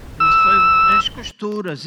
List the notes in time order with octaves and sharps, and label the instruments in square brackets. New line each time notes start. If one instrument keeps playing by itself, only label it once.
[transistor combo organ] E6